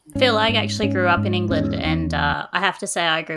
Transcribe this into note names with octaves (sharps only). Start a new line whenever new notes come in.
G#2 C#4
G#2
G#2 C#4
G#2
E2 C#4
E2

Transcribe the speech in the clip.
Phil, I actually grew up in England, and uh, I have to say I agree